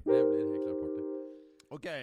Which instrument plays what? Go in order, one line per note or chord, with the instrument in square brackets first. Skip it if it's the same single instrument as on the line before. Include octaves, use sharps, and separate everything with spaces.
[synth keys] D#4 G4 A#4 C5